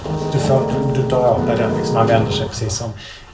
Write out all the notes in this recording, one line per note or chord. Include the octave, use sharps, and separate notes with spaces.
D#3 G#3
G#3
D#3 G3 A3
G#3 A#3
C3 G#3 A#3
C3
F#3 A3 B3
D#3 G#3 A#3
C3